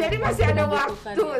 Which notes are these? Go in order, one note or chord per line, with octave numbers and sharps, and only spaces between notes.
B2
A#2
G2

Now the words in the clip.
jadi masih ada waktu ya.